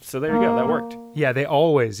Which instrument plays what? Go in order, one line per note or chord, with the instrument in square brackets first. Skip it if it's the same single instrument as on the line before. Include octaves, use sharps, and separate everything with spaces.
[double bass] A#3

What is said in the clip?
So there you go, that worked. Yeah, they always.